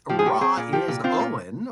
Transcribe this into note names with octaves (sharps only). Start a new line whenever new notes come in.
F3 G4
G#4
A#2 G4
C4 G#4
A#2
F3 G4
A#2
C4 F4
A#2